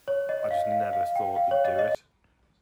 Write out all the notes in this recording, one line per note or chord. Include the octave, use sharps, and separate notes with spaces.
C#5
D#5
F5
F5
F5
G5
F5
C#5
D#5
D#5